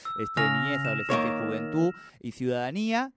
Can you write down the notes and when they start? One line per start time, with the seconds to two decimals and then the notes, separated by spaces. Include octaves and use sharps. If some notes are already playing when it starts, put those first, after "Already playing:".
0.05 E6
0.37 C#3 F6 A#6 F7
0.85 E7
1.10 D#3 A#3 C#5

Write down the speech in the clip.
este, de Niñez, Adolescencia y Juventud y Ciudadanía.